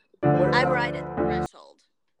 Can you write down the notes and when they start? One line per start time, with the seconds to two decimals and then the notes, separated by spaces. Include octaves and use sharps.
0.23 D2 D3 F3 D5
0.34 C5
0.44 B4
0.56 C5
1.17 D2 D3 F3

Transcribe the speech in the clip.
what about? I'm right at threshold.